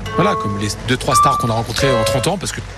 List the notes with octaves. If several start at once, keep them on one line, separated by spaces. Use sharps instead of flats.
A3
D6
C5 C#5 E5